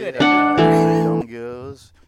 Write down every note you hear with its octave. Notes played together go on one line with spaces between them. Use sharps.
D4 F#5
E3 A3